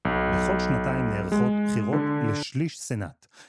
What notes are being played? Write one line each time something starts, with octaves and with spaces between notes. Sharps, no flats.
B1
G#3
D3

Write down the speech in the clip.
בכל שנתיים נערכות בחירות לשליש סנאט.